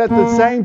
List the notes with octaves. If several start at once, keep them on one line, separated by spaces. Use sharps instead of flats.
A#3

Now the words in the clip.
at the same